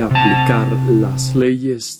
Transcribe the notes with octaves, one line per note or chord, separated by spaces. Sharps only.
C3 A5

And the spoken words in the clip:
aplicar las leyes